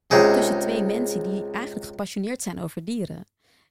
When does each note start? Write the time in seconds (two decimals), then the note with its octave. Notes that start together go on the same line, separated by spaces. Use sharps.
0.11 C#2 C3 D#4 G#4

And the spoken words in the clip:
tussen twee mensen die eigenlijk gepassioneerd zijn over dieren.